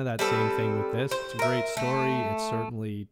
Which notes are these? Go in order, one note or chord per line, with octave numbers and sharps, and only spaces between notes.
G3 C4 A4 B4
C5
A#4 E5
A3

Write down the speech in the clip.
of that same thing with this. It's a great story. It's certainly